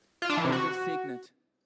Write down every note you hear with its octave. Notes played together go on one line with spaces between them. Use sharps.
F4
D4
E3
C3
F#4